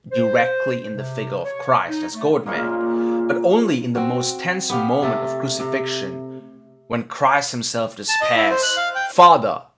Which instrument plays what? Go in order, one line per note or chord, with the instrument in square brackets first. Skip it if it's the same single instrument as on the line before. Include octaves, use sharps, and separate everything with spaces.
[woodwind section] C5
C3
C#5
D#4
A3
[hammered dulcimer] A#2 C#3 G#3 A#3
[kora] C4 F#4
B3 G4 F5
C3 A3 A4
C3
[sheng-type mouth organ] A5
D#5
E4
C5
F#6
F5
G5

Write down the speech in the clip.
directly in the figure of Christ as God man, but only in the most tense moment of crucifixion when Christ himself despairs, Father,